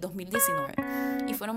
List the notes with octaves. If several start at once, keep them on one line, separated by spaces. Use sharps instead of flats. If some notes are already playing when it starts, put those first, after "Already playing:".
C#5 C#6
B3 C#4